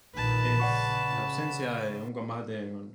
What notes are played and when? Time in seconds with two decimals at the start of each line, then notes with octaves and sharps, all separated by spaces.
0.15 A#1 A#2 D#3 B4 A5
0.60 C#3 D5 F#5 C#6